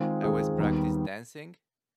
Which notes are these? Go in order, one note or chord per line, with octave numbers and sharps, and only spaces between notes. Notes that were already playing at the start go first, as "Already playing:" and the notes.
Already playing: D#3 G#3 C4 F4 G#4
D#3 G#3 C4 F4 G#4
D#2 D#3 G3 B3